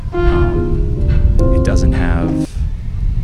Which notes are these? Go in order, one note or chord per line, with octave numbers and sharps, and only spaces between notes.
D#3 F4
G#3 F4 G#4
A#2
G#3 C4 F4 C5
C3
D#3 C4 D#4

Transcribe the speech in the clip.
um, it doesn't have.